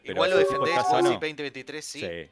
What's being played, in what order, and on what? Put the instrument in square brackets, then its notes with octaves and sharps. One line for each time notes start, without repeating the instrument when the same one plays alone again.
[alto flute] C#5
G4
C#6
G#5
F#5
F4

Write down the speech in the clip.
Pero igual lo defendés vos 2023, sí.